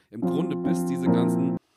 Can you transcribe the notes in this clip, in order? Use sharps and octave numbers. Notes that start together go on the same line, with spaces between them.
F3 C4 F4
F3 C4 F4
A#2 F3 C4 E4 A#4